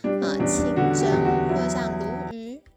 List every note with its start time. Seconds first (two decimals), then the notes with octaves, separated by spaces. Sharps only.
0.04 G3 D4
0.22 C#4
0.40 E2 D4
0.58 D4
0.76 D3 F#4
1.01 G4
1.12 E2
1.25 F#4
1.49 F#3 E4